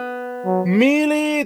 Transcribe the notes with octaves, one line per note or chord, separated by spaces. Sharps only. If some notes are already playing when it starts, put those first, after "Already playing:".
Already playing: B3
F#3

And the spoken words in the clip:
Mili,